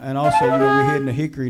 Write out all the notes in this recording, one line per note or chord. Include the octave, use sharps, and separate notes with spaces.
F5
A5
B4
E5
G#4